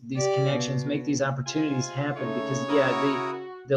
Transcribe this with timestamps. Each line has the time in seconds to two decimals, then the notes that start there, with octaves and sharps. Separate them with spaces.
0.16 G4 D5
0.52 B2
1.46 C3 G#3 F4 G#5
2.17 C#3 A3 D#4 C#5
2.69 E4 F#4 A#4 D#6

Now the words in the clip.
these connections, make these opportunities happen. Because yeah, the the